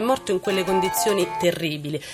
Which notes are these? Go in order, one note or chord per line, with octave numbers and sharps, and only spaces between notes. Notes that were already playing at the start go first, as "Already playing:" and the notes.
Already playing: F3 A#3 C#4
G5
E3 A3 C4 D#4 G#5
G5 A5
F#5 G#5
F5 G5
C5 D5
D#3 F#3 A3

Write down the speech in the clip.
morto in quelle condizioni terribili.